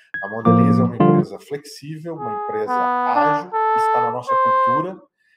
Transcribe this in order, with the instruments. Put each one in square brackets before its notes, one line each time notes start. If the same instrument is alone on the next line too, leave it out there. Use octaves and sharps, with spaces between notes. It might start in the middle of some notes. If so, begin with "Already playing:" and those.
[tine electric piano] G#6
A2 F3 A#3 D6
D3 F3 G3 F4
[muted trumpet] G#4
B3
D4
A4
C5